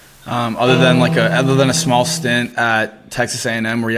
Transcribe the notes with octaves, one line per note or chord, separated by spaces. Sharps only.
C3 D#3 E3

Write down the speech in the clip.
um, other than like a other than a small stint at Texas A&M where he